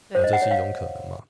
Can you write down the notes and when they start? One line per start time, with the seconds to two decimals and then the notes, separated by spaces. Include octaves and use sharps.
0.15 C5
0.24 D#5
0.33 F#5
0.42 C#5
0.51 F5